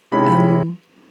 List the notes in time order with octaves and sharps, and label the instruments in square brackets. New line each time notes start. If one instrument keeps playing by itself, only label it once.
[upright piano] C3 D#3 G#3 C#4 E4 B5